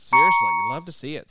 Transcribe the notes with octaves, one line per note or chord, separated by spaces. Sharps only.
A#5 C#6 C#7